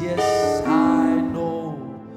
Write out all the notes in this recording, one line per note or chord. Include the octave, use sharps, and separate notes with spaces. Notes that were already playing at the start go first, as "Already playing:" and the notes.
G#4 A4 D#5 F#5
C4 D#4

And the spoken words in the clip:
yes, I know